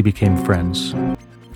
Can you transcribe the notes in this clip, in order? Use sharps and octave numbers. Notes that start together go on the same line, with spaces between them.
C3 F#3 C4 F#4
C3 F#3 C4 F#4